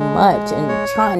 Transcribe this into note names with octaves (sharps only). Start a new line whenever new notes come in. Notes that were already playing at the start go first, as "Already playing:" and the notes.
Already playing: G#3
G#3
C#5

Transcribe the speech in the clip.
much and trying